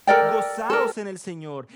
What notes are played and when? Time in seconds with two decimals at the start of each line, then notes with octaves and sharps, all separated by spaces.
0.07 A4 A#4 D5 G5
0.70 A4 A#4